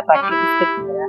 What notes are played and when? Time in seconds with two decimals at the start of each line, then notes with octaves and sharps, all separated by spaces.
0.14 C#4
0.22 G3
0.30 E4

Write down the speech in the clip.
પાઠ્યપુસ્તક દ્વારા